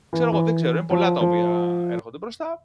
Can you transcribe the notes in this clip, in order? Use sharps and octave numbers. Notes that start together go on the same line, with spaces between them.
E3
E3
F3
F3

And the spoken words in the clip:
Ξέρω εγώ, δεν ξέρω. Είναι πολλά τα οποία έρχονται μπροστά.